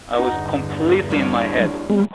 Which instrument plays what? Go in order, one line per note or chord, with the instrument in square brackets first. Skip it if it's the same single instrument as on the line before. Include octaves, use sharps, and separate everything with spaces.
[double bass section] E2 G2 D3 [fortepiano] D#4 F#4
[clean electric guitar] A2 F3 D4 [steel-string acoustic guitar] G3 C#5 D5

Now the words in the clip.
I was completely in my head, mm-hmm.